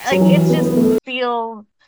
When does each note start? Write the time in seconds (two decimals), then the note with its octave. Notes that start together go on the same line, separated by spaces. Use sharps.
0.12 F#3
0.21 E3
0.50 B3
0.63 B3
0.77 A3